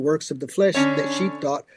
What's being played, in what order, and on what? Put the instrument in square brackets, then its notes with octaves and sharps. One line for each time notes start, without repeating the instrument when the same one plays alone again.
[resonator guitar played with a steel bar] D3 C#4 D4 C#5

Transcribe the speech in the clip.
works of the flesh that she thought